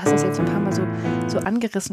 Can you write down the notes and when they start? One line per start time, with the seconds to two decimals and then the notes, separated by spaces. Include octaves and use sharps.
0.06 A2 D3
0.39 E3 B3 F4
0.71 A2
1.04 E3 B3 F4